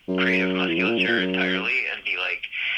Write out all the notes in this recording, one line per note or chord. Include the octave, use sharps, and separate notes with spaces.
F#2
E2
F#2
A#2
F#2
A#2
F#2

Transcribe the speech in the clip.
creative musculature entirely and be like,